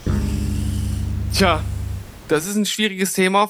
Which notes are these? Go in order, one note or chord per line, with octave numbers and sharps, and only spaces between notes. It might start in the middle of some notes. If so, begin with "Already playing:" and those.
G1 C#2 G2